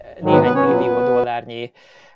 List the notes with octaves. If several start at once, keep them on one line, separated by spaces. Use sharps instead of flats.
G#2 D#3 F#3
B3 B4
B3 B4
C#4 C#5
A#2 F#3 B3 B4